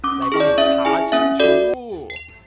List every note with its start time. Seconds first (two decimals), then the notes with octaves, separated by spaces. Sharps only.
0.04 C#4 D6
0.22 C#6
0.32 E4 G#4
0.40 D5
0.58 C#4 E5
0.85 E4 G#4 G#5
1.12 C#4 E5
1.40 F#4 A4 D5